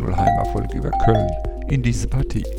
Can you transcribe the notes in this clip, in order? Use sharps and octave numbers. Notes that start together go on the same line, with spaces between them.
G5
F5
G5
F5
D#5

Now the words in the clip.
0 Heimerfolg über Köln in diese Partie.